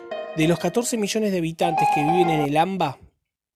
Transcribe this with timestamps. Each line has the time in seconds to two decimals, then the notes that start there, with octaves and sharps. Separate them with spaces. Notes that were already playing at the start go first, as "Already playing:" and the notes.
Already playing: F4 A#4
0.11 D#5
0.42 D#5
1.63 G5
1.77 G#5
1.93 G5
2.08 G5
2.24 F4 A#4 F5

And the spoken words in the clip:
de los 14 millones de habitantes que viven en el AMBA,